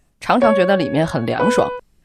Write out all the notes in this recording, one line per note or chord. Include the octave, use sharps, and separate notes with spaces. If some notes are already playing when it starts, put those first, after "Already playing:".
C#5
B4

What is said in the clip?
常常觉得里面很凉爽。